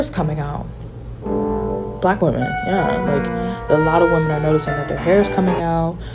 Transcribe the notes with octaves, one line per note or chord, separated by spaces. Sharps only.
E3
A#1 G2 D3 G#3
F#5
B4
A#3
A#4
F#4 A4 F#5
E6
D#3 E5 F5 A6
D2 A#2
D4 G4 B4 G5
B1 C#3 C#4 G#4 A5 A#5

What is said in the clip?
is coming out. Black women, yeah, mm-hmm. like a lot of women are noticing that their hair is coming out.